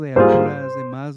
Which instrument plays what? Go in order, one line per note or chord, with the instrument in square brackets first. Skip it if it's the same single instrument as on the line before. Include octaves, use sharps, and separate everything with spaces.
[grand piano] G#2 G3 A#3 F4 G#4 [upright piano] C5